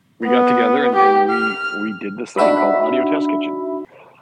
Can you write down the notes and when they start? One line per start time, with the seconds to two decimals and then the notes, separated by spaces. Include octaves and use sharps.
0.25 B3
0.95 G4
1.30 F6
2.38 D4 D#4 F#4 E5 B5